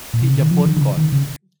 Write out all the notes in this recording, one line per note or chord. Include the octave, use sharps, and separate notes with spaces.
A#2
C3
C#3
D#3
F3
D#3
D#3
C#3
D#3
C#3